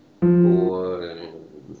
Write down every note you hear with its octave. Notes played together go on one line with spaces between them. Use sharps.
F3